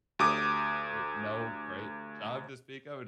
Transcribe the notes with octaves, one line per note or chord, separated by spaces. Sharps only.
D2 G4 D6 D#6